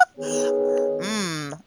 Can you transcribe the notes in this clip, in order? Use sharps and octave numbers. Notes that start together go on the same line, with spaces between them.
D#3 B3 G#4 C#5